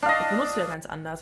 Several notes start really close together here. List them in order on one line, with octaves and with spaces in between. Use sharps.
D4 F5 D#5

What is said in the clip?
das benutzt du ja ganz anders.